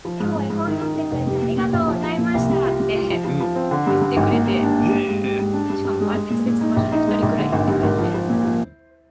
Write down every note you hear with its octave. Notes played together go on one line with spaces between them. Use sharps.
F3
G#2
G#2
G#2
D#3
D#3
D#3
F1
G3
A#2
A#2
A#1
F3
F3
A#2
C2
G3
F4
G3
F4
F3
F3
F3
C4
D3
G2
G2
G#1
A#3
G2
D4
A#3
G3
G#2
G3
G#2
D4
G2
G2
G#3
G#3
A#2
A#2
D#4
A#1
D#4
G#3
A#1
D3
G#1
G2
G#1
F3
F3
A#2
F3